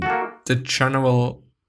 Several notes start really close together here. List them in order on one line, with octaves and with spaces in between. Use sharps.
F#4 A4 A#3